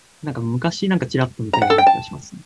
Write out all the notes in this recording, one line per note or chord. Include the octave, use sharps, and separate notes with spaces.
A#5
F#5
A4
G5
A5